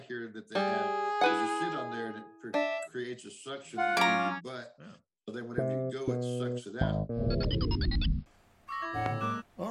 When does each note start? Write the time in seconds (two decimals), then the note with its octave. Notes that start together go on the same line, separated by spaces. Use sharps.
0.55 G3 G#4
1.21 E4 B4 F#5
2.54 D4 E5
3.77 F4 F#5
3.97 F#3 C#4 A#5 D6
5.58 C3
6.07 B2
6.80 G#1
7.09 A#2
8.69 C#6 D6 E6 A#6
8.82 E4 D6 G#6
8.94 E1 A2 D4 F#5
9.08 A#2 D3
9.21 F#3 G#3 A#3 D6 F#6 E7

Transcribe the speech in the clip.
hear that they have is you sit on there and it pr- creates a suction between your butt. Yeah. So then whenever you go, it sucks it out. All